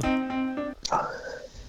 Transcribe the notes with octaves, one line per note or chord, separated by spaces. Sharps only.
C4 D#4
C4
D4